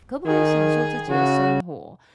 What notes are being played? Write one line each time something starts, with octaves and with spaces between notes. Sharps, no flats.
D#3 G#4
C#3 F#4